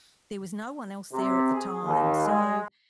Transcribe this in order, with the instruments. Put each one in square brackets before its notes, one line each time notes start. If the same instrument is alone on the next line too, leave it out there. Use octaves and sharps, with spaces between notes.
[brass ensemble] C3
G#4
D#2
G#3